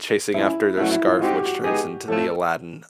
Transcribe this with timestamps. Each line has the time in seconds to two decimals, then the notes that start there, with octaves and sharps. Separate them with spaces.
0.34 F3 G#3 C#4 E4
0.77 B2 F#3 A3 C#4 E4 F#4
0.92 E4
1.06 F4
1.21 G#3 C4 D#4 F#4 G4
1.39 G4
1.43 F#4
1.64 G#3 B3 D#4 G4 G#4
2.08 A2 F3 A3 A4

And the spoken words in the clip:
chasing after their scarf, which turns into the Aladdin